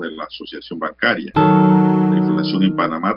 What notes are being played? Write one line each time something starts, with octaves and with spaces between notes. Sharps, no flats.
D#3 F#3 A4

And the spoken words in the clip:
de la Asociación Bancaria. La inflación en Panamá